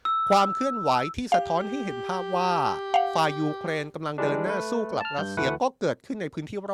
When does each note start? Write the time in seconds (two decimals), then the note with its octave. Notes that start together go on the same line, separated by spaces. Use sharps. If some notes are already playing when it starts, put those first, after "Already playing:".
0.05 E6
1.32 G4 F5
2.94 F5 F#5
4.18 E3 G3 G#3 D4
4.47 A3 B4
5.00 A5 F6
5.18 G2 G6
5.37 D2 E3 A3 B4 F#5